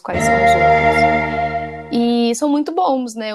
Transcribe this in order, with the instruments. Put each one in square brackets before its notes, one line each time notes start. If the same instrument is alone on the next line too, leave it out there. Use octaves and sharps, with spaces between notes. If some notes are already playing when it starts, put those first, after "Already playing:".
[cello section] D#2 A#4 F5